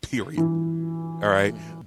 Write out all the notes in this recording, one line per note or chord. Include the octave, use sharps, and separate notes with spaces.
E3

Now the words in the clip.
Period. All right? Mm-hmm.